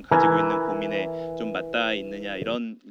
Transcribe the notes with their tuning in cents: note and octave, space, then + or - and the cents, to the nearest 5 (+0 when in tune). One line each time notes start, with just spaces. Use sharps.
E3 +0 A#4 +0 G#5 +15